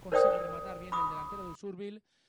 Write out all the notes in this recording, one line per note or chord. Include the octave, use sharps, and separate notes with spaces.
A#4 C5 D5 G5 D#6
B5 D6 D#6